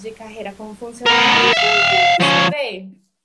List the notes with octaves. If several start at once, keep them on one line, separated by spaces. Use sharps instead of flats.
B3 A#4
E5 F5
F3 C#4